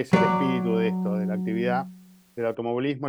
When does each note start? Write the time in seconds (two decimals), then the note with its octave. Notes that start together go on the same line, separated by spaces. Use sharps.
0.13 F#3 D5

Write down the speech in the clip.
es el espíritu de esto, de la actividad del automovilismo,